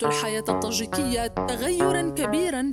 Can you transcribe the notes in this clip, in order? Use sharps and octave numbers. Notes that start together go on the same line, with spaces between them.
D3
F#2
F#3
F#2
C#3
G#3